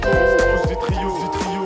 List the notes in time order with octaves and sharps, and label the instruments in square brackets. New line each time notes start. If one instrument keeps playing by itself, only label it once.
[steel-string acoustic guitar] G4 B4 E5 [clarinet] C5